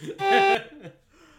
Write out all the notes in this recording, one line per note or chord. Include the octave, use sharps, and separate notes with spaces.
G4